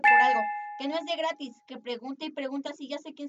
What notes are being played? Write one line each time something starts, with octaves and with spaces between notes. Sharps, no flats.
G#5 A6 C7 E7